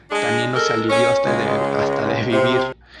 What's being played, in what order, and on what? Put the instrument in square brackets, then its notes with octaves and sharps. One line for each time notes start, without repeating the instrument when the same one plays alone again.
[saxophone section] G#3 D4
G#3 A4 A#4
C#4
[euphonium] C#2 [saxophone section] G#3
[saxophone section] C3 [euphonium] C4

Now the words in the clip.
Tanilo se alivió hasta hasta de vivir.